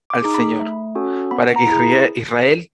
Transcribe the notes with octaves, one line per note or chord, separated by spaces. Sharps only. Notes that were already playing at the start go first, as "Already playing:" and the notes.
D6
D#4 G#4
B5
A3
C#4 F#4 A4
B3 B5
A#5
E4 G#4